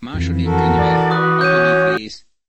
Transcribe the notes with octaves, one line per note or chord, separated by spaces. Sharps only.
F2 E3
F#4 A4 A#4
D5
F#4 B4 D6 D#6 F#6
C#4 C#5 G6 D#7